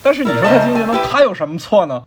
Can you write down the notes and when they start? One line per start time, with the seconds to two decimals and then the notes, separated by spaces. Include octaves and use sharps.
0.25 E4 A#4 D5
0.44 C#3 F#3 C5 D#5 E5 A5
0.75 A3 G#5
0.92 E4 G4 B4